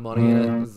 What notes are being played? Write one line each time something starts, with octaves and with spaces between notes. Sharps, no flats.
A#2